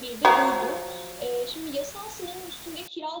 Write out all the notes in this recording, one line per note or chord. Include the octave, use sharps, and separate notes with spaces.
F3 F#3